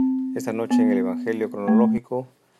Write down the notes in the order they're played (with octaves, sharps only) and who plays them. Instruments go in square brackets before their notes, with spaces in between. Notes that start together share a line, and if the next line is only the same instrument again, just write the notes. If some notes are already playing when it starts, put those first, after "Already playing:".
Already playing: [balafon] C4
B3
A3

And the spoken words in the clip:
Esta noche en el Evangelio cronológico,